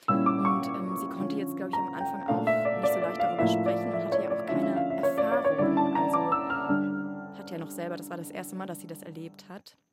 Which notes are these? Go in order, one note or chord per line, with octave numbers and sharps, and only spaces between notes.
A#2 G3 C#4 E4 E6
D6
C#6
D3 F3 C#4
A#5
G5
A#2 A3 D4 F5
E5
D5
D5
D5
F5
A2 F3 A#3 E4 E5
D5
E5
C#5
D5
D3 F3 C#4 E4 E5
E5
F5
E5
C#5
D5
C#5
C#5
D3 G3 C#4 E4 D5
A5
A#5
D6
E6
F6
D3 G3 D4